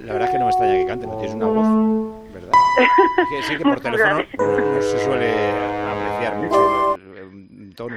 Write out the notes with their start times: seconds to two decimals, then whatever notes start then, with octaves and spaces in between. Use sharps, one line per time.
0.11 F#4
1.02 A2
1.40 A3
2.54 B5
4.39 G#2 B4
6.51 E4 G4 D5 C6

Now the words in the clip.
La verdad es que no me extraña que cante, pero tienes una voz, ¿verdad? Que sí, que por teléfono no, no se suele apreciar mucho el, el- un tono,